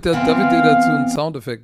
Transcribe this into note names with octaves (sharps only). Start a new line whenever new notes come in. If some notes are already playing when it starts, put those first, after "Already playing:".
E3 B3 C4 F5